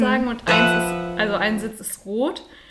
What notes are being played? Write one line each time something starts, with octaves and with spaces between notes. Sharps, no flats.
F3 B4 E5 F#5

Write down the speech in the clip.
sagen. Und eins ist, also ein Sitz ist rot